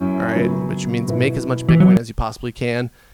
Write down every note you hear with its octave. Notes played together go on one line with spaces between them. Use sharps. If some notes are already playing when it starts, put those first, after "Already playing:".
Already playing: F#2 F#3 C#4 E4
C#3 F#3 B3
B2 B3 E4
E3
F#3 E4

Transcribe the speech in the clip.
All right, which means make as much Bitcoin as you possibly can.